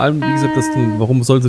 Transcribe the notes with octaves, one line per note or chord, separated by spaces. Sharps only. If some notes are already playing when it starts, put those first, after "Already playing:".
D#4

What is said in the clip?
allem, wie gesagt, das dann, warum sollen sie